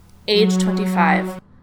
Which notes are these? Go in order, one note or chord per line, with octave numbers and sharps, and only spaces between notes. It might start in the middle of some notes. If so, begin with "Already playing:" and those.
F#3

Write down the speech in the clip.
age 25.